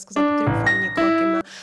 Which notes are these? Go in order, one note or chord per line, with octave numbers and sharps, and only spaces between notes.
D4
A1
A#6
E4